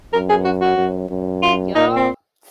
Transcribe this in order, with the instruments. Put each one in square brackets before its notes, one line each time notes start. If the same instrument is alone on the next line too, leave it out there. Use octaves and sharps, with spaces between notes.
[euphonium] F#2 [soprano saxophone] A#4
[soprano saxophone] G#4
F#4
F#4
[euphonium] F#2
F#2
[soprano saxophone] F4
[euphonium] A#2 [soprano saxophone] D#4
[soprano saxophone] C4